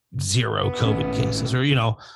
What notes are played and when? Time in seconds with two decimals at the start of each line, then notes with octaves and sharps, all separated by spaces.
0.62 B3
0.85 G#1 A2 C#4